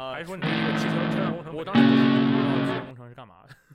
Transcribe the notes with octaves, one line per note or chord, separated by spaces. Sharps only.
A2 D#3
B1 A#2 C#3 F#4